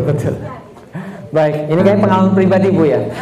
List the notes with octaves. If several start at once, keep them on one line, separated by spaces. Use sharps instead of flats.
A2 G3 G#3